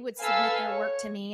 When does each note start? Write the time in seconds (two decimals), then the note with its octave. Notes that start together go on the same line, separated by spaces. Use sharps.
0.21 A4 B4 F5 G#5 E6
0.68 C#5